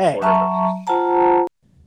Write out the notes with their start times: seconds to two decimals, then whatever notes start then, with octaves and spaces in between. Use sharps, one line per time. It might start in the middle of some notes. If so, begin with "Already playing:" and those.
0.22 F#3 E5 A5 A#5 C#6
0.87 F4 C5 F#5 A5 A#5